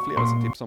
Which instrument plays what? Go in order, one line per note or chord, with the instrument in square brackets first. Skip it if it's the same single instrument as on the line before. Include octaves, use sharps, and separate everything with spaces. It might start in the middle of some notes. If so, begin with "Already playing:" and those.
Already playing: [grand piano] C#6
[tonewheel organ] A#2 [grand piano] C6